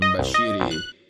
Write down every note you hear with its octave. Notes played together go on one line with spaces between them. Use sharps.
D#5
C2
D#5
B1
F#6